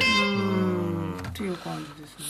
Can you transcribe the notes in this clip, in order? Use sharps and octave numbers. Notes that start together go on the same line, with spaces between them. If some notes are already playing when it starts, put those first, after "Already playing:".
C5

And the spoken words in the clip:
うん。っていう感じですね。